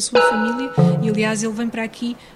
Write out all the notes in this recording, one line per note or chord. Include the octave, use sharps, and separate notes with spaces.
B4 G#5 A#5 E6 F#6
D3 F3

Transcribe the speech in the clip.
sua família, e aliás ele vem para aqui